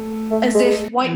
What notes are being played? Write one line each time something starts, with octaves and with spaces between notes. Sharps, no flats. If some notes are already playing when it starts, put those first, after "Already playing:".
Already playing: A3
A3
G#3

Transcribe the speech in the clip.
as if white mm.